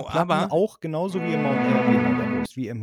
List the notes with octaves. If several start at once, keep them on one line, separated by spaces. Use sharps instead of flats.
B2 A3 B3